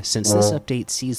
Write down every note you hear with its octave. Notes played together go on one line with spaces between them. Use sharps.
G#2